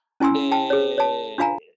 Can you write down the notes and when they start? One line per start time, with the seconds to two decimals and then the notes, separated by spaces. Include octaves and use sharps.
0.20 C#4 E4 G#5 C6 E6
0.51 G5 A5
0.70 G#4 C#5
0.98 C#5 A5
1.38 D4 F4 F5 G#5 A#5